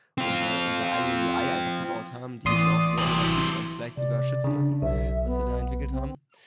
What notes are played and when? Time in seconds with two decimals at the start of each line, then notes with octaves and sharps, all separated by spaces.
0.18 C4 F4
2.45 A1 E3 B3 D5 C6 D#6
2.98 G2 C3 E3 F#3 E4
3.97 C3 D5
4.44 C#3 D4
4.82 B1 E5
5.24 B3
5.90 C4